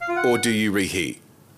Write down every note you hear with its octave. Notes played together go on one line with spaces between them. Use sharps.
F5
F4
F#5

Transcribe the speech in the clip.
or do you reheat,